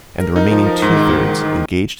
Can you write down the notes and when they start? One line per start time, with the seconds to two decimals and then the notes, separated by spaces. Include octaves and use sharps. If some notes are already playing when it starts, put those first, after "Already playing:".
0.20 A#4
0.36 D#4
0.51 F3
0.66 A#4
0.82 G#2
0.97 D#3
1.12 G#2
1.29 D#3
1.44 D#3